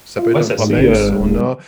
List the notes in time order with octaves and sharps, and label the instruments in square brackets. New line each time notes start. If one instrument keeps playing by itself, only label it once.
[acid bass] F4
G#2
G#1
D#1